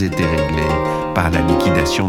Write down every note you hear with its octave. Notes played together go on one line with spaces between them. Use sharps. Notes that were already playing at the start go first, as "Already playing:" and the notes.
D#3
C5
G#3 A#4 C#5
D#3 A#4 C#5
G#3
C5
D#3 G4 A#4
A#3
D#3
A#3
C#3 C4 D#4
G3 A#3 C#4 F4
C#3 C5 D#5
G3 A#3